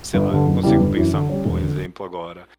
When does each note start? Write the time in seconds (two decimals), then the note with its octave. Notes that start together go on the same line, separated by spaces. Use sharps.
0.14 G1
0.30 G2 D3
0.46 F#1
0.63 E2 C#3 E3 G3
0.80 G1
0.96 F#2 E3
1.13 D3
1.29 G3 C#4
1.45 E1
1.62 D3